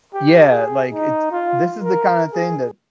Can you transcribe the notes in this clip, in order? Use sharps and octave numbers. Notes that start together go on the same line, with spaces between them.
G4
G#4
D#4
F4
A#4
G#4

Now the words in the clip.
Yeah, like it's this is the kind of thing that,